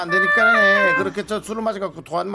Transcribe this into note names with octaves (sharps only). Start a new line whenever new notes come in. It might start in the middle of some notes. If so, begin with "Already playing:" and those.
D5
D5
F5
D5
C5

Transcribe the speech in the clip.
안 되니까네 그렇게 저 술을 마셔갖고 토하면